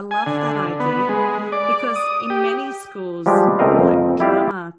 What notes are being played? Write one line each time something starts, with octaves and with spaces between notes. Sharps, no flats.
G#5
D3
B3
G#3
D5
D#6
G4
F3 G3 G#3 G4
C#2 A3 C4 A#4 D#5 F5
F2
E4 G4 D5 F5